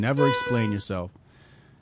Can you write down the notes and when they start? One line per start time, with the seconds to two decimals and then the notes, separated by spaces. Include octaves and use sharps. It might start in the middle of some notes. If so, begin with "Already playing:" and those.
0.17 B4